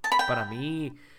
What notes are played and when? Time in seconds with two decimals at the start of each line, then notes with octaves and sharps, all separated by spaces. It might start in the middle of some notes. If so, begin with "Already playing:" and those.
0.04 A5
0.12 B5
0.19 G5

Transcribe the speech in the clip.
para mí